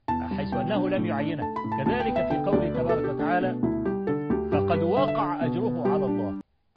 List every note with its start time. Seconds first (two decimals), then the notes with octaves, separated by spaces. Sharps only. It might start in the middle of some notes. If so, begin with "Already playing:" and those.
0.08 E2 A5
0.31 G3
0.52 B2 G5
0.75 D4
0.97 A2
1.19 D4
1.41 A3 A5
1.56 B5
1.64 A2
1.72 A5
1.86 D2 A5
2.00 G5
2.08 B3
2.16 E5
2.30 D3 G5
2.53 D2 D5
2.74 B2 B4
2.89 A4
2.97 D4
3.04 G4
3.19 A3 D4
3.41 B2
3.63 D2 E4
3.85 G3 G4
4.07 D3 A4
4.30 D2 G4
4.52 G2 G4
4.74 G3 B4
4.97 D3 E5
5.08 E5
5.18 D4
5.41 B2
5.63 B3
5.85 G3 G4
6.07 D4